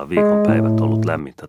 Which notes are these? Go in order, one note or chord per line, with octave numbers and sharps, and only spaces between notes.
G#3
A2